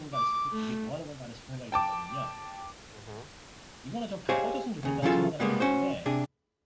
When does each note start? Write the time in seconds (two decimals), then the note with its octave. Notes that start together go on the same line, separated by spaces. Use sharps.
0.14 D6
0.52 A3
1.72 G5 A5 D6
4.29 G4 G#4 C5 C#5 D#5 F5
4.83 D#2 C#3
5.02 C#3 E3 F#3 C#4 F4 A4
5.40 G3 G#3 A#3 B3
5.60 C#4 F#4 C5
6.06 C3 D4 G#4